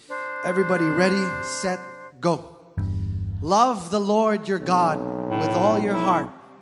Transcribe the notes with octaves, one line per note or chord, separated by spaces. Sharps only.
D4 C5
G1 E2 G2
B1
A2
E4